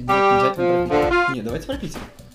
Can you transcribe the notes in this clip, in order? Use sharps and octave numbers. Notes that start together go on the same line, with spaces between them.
G3 G4
F3
D3 F3
F4